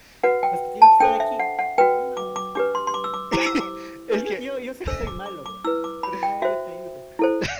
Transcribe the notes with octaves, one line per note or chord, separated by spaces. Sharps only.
F#4 B4 F#5
G5
A5
D4 A4 C5 G5
E5
F#5
F#5
F#4 B4 G5
D6
D6
D4 G4 B4 D6
C6
C6
D6
E6
D6
E4 G4 C5 D6
E6
D6
D4 G4 B4
D4 A4 C5 E6
D6
D6
D6
E4 B4 E6
D6
B5
G5
F#4 C5 E5
E4 A4 C5